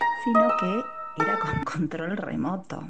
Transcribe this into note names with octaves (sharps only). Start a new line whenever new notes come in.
A#5
D#5
E6
A4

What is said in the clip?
sino que era con control remoto.